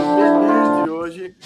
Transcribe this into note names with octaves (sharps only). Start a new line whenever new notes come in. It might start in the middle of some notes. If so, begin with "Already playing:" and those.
Already playing: D3 C4 D4 G4
E4
F3
F4